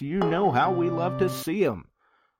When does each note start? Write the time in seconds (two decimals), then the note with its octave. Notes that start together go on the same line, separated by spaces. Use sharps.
0.22 F3 G#4
0.64 C3 D5